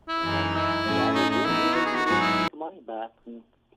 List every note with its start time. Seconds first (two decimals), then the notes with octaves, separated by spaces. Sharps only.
0.09 E4
0.24 F#2 E3 G#3 D#4
0.55 E4
0.84 A2 F#3 A3 C#4 G#4
1.15 D#4
1.30 D#4
1.45 E3 B3 D#4 E4
1.75 F#4
1.86 G#4
1.95 F#4
2.06 G#2 F#3 B3 D#4 F#4 G#4
2.20 E4